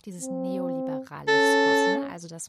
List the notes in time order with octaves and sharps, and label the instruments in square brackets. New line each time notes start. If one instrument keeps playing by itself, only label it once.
[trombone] C4
[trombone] C#4 [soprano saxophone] A4